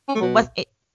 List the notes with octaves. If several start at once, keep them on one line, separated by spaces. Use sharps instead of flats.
C#4
A3
B2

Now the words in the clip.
Well, was it